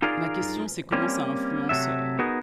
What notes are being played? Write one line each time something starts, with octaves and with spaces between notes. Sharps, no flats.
D#4 F4 G#4 A#4 D5 F5
G3 A#3 C4 C#4
C3 F#3 A3 E5
B3 D#4 F#4 G#4 A#4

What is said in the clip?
Ma question c'est euh, comment ça influence euh,